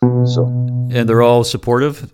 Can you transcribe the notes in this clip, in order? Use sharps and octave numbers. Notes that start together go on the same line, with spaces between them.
B2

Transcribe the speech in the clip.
So And they're all supportive.